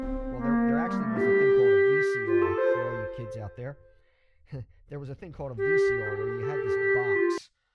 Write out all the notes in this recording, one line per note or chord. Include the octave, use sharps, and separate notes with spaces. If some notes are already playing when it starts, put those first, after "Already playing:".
Already playing: C4
A#3
G3
A3
G4
F4
A4
C5
G4
A4
G4
A4
G4
G4
F4